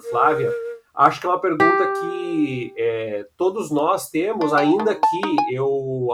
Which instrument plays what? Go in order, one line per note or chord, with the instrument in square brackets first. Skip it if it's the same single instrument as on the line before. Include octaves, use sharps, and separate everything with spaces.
[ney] A#4
[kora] G4
[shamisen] D4
G4
D#3
A5
D#4
G#5